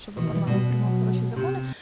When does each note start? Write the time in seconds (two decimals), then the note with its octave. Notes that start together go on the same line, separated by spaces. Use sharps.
0.17 B2 E3
0.25 D#3
0.33 E3
0.47 B2 G3
0.77 F#3
1.36 C3